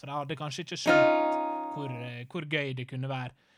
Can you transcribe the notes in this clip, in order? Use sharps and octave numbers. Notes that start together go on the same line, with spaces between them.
C#4 D#4 F4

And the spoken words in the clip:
For jeg hadde kanskje ikke skjønt hvor, eh, hvor gøy det kunne være.